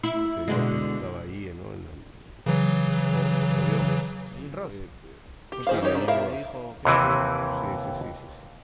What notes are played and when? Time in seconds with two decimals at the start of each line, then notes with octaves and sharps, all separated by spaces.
0.03 E4
0.48 B2 D3 G#3
2.46 C#3 E3 F#3
5.52 G4
5.67 G#4 C5 F5
5.82 C#4 D#4 E4 G4 C#5
5.95 D#3 D4
6.08 E4 A#4 E5 F5
6.85 D#2 C3 E3